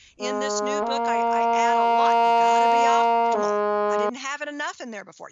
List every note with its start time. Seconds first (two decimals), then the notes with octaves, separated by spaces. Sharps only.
0.21 G#3
0.83 A#3
3.35 G#3